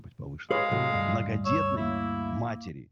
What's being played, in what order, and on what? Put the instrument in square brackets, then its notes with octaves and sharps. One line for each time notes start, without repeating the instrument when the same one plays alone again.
[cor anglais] G#3 [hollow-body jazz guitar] G#4 B4 C#5 [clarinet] F5
[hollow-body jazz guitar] A2 C3 F#3
D2 G2
[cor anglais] C#5 [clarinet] E6
[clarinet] A#3 [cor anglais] E4